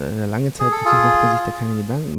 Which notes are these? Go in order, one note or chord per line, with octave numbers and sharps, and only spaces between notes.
G#4
A4
F4 G#4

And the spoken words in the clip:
eine lange Zeit, natürlich macht man sich da keine Gedanken